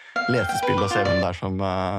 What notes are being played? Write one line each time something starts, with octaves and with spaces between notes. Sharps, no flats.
F5
G5
G5
B4
D6
F4
D5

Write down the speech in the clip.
lese spillet og se hvem det er som,